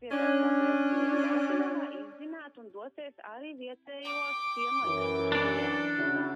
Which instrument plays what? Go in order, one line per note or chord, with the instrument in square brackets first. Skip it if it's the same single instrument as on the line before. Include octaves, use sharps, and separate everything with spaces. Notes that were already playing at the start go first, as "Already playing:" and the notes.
[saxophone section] C#4 D4
[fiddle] G5 D6
[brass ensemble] F#2 E3
[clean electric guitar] D4 D5 [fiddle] A4
[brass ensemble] C#3 E4 F#4